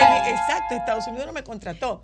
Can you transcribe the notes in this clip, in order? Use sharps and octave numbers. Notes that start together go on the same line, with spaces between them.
F5 G#5 A5 B5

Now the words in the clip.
Exacto, Estados Unidos no me contrató.